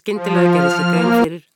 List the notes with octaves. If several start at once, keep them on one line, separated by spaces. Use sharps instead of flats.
F3
F6
A#3